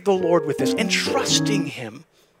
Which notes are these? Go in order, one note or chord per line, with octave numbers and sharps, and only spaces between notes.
G#4 A#4
C4 D4 A#4 E5
F#3
D4 F4 G#4 A#4 B4
D#3 E3 C#4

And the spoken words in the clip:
the Lord with this and trusting Him